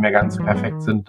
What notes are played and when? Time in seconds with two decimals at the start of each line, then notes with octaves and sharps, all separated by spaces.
0.21 G#2 F3 F#3
0.39 E3 G3
0.53 G#2 F#3 G#3 B3
0.69 D#3